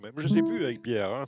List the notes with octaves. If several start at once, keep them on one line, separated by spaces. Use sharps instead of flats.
C#3
G#3
E4